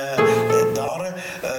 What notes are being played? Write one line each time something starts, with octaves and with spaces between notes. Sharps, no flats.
A#2 F3 A3 G#4
A4